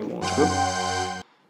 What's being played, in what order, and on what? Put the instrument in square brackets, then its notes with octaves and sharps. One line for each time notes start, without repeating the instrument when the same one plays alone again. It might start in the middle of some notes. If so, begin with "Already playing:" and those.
[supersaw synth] F#2 F#5 G5 C6 G6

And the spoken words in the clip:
и LaunchHub.